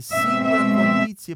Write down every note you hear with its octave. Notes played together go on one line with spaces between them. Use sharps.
B2 G#3 C4 E5
E5
E5